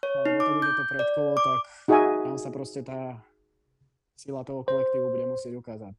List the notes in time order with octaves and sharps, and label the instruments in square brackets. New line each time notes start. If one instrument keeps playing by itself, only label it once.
[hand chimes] C#5
D#4
D6
G6
D5
D6
[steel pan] D#4 F#4 G#4 D#5 E5 G#5
[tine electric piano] C5